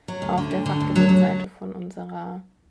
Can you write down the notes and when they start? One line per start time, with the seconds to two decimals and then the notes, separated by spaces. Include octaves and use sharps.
0.08 F#3
0.22 D2
0.38 D3
0.51 D2
0.66 D3
0.80 D2
0.96 F#3
1.09 F#3